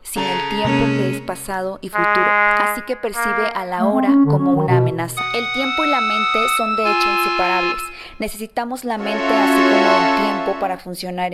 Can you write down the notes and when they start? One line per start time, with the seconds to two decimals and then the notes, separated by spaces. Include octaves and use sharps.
0.16 C#3 F#3 A4 A#5
0.65 C3 G#3 A#3 C#4
1.94 G#3
3.16 A#3
3.80 A3
3.93 C4
4.06 C#4
4.26 D3
4.38 C#4
4.55 D#3
4.68 B2
5.17 F#5 D#6
5.64 E6
6.85 F4 G#5
9.00 C#4 F4 F#4 A4 C#5 E5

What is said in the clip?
sin el tiempo que es pasado y futuro, así que percibe a la hora como una amenaza. El tiempo y la mente son de hecho inseparables. Necesitamos la mente así como del tiempo para funcionar